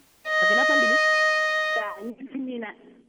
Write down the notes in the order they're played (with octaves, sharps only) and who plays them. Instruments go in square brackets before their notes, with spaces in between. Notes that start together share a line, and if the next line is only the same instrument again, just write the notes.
[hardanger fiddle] D#5